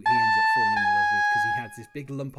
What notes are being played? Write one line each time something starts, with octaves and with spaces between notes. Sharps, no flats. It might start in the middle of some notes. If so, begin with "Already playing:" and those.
A5
G#5